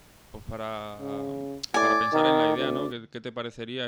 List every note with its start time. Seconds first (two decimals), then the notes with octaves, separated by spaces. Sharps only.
1.00 C#3
1.74 A2 D5 G#5
2.13 D#3
2.57 D2